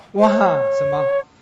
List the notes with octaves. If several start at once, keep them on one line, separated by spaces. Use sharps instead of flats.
C5
C#5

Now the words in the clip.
哇，什么？